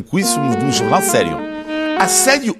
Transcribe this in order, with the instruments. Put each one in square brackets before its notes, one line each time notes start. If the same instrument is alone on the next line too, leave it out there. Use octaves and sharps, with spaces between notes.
[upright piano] A#3 [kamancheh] F4
[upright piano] A3 [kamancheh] F#4
[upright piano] G3
[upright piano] G#3 [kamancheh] G4
[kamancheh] F4
D#4
D#4
[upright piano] G#3 [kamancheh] F#4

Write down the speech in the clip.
quiz de um jornal sério. Assédio